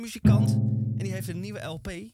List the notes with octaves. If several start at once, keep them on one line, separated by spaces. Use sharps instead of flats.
A2 C3 G#3